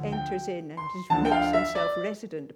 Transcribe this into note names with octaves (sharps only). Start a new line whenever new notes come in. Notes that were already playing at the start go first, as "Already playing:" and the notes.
Already playing: D2 F3
G5
C6
D2 D3 F3 A5
G5
F5
E5
D5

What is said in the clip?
enters in and makes himself resident